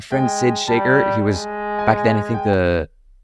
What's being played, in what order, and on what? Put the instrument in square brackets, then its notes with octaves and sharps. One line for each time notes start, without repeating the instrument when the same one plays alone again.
[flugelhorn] G#3 [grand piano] G5
[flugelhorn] G3 [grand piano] A5
[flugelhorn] G#3
[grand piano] G#5
G5